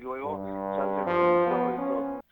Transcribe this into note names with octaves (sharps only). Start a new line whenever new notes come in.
G2
F3
B3
C#4